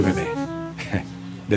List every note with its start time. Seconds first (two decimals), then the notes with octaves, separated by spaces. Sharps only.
0.03 C#4
0.14 G4
0.25 A#4
0.35 C#4
0.46 E4